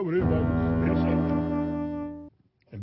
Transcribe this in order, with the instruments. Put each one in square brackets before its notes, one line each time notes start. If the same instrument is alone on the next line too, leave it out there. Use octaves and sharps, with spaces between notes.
[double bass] G#1 [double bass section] E2
[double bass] D4